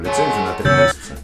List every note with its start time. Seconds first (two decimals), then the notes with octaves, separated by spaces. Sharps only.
0.05 F#3 G#3 A3
0.65 C#3 F#3 B3 C#4 E6 G6 A6